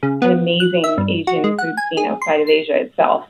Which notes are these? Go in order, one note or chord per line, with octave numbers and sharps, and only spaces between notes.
C#3
B3
F#6
E5
G2
F#4
G#3
F#5
G#5
G#4
C6
C7